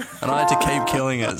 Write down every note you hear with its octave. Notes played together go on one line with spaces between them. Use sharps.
A4
F4
D#4
C4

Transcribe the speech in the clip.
and I had to keep killing it.